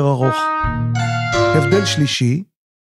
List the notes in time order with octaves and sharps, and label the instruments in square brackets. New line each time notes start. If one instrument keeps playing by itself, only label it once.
[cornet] D#4
[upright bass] A#2 D#3
[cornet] F5 [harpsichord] F#5 A5
[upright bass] G#2 [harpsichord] F4 D5 E5
[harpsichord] C#4